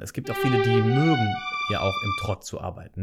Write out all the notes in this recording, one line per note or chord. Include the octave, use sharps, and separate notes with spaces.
G4
F#5
D6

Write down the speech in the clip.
Es gibt auch viele, die mögen ja auch im Trott zu arbeiten.